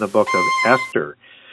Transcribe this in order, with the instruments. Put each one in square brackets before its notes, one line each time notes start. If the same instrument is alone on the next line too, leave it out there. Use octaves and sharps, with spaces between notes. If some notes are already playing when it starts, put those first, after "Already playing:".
[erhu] C6